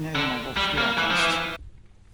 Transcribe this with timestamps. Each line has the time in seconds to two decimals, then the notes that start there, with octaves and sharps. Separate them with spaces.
0.15 D3
0.57 G3
0.78 A#3
0.98 E3
1.10 F3
1.19 E3